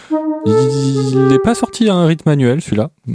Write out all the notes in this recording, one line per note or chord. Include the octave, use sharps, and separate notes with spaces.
D#4
D#4
A4
G#4
G4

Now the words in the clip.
Il n'est pas sorti à un rythme manuel celui-là.